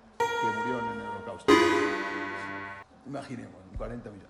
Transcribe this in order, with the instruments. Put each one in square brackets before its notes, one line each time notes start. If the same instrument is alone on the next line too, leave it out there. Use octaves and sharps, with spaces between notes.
[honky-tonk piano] A#4
[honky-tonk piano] G2 [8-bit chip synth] E4 F4 G#4